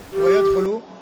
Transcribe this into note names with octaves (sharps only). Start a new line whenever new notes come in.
G4